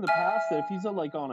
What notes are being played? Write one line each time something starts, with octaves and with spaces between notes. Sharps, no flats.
E5 G#5 F6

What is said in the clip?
the past that if he's a, like on